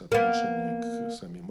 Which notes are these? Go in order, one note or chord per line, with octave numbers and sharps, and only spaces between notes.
A#3 B3